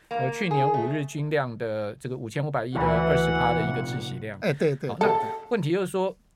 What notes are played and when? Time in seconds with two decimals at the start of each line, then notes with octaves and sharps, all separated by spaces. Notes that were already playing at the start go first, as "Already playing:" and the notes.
0.11 A#3
0.51 G#4
0.74 A3
2.75 D2 E3 F#5
3.57 F1 A#2
5.01 A4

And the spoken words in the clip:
呃去年五日均量的这个五千五百亿的二十趴的一个窒息量，哎，对对，好，那问题就是说，